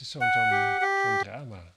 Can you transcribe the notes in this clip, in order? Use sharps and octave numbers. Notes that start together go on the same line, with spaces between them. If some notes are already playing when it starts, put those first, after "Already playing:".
F#5
G4
G4